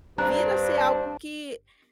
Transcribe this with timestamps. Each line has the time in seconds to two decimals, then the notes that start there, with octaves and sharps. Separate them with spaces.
0.18 G2 C4 D4 A#5 F#6
0.78 A5